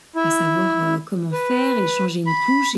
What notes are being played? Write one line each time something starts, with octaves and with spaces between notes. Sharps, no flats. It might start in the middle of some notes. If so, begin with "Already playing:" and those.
E4
B4
B5